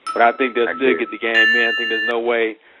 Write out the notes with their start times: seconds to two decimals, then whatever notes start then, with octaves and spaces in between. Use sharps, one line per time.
0.07 E6
1.35 A6 F7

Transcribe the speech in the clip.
But I think they'll I still agree. get the game in. I think there's no way